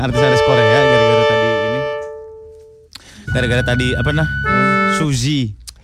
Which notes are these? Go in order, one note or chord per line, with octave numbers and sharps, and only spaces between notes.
A4 D5
C#2 G2 B2 F#6
G3 A4